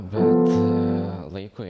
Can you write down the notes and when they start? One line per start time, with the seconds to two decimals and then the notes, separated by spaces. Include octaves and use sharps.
0.16 F3 B3 F4 A4